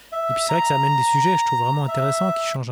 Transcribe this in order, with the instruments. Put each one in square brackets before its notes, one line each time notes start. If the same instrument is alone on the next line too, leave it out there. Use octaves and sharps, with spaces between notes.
[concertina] E5
A#5
E5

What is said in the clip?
et puis c'est vrai que ça amène des sujets, je trouve vraiment intéressants, qui changent